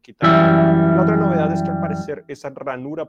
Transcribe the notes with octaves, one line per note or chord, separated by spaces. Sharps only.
F#2 E3 G3 E5